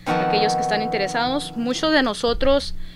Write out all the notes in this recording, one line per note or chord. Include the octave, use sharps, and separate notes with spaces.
F2 D#3 B3 F#4 D#5 A5